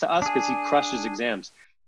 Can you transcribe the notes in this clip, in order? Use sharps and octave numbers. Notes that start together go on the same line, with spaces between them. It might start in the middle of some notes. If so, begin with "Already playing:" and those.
D4 G#4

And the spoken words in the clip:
to us because he crushed his exams